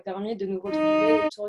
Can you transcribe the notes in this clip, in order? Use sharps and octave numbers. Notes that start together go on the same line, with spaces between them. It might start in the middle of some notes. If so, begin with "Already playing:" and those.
D#4